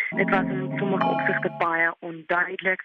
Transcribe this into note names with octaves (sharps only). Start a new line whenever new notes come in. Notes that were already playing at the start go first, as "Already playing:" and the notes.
F3 A3 C4
D3
F3 A3 C4
D3 E5 G#5